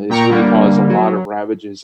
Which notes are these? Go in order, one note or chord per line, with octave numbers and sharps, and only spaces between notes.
A#2 G5 A#5 C#6
D3 G3 A#3
F#3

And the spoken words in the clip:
it's really caused a lot of ravages